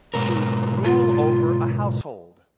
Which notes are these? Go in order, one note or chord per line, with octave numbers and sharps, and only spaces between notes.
G#2 B2 A#4
F4